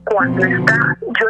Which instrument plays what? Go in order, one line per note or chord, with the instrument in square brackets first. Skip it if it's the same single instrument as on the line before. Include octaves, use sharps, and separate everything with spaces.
[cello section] B2 F3 [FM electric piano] C4
[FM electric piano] D3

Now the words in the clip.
cuando está, yo